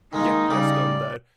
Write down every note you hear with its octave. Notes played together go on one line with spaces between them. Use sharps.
D#3 G#3 A#3 D#4
C#3 G3 D5 D6